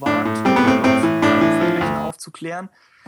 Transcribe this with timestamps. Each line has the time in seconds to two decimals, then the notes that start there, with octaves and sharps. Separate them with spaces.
0.06 A2 D4
0.25 A2
0.45 G3 C4
0.56 B3
0.65 A2 C4
0.84 A2 C4
1.03 E3
1.22 A2 D4
1.41 E3
1.61 F3
1.81 D2